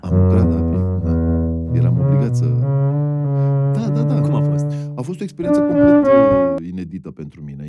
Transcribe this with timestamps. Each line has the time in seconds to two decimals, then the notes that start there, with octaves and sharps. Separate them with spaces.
0.11 F#2
0.42 E2
0.73 F#2
1.04 E2
1.67 B2
1.99 C#3
2.31 B2
2.62 C#3
2.93 D3
3.25 C#3
3.87 D3
5.44 D4
5.75 D4
6.07 C#4